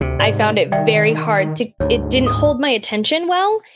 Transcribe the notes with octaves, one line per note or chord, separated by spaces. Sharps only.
D2 C3
G#2 D5
D#3 D5 E5 G5
D2 G#2 C#5
D#6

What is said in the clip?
I found it very hard to it didn't hold my attention well.